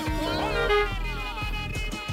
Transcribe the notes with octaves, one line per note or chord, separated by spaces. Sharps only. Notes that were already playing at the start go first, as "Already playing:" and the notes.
Already playing: D#4
C#2 C#3 G#3
A#4
G#4